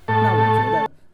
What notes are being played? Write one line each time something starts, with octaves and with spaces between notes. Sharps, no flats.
A2 A4
A3
A3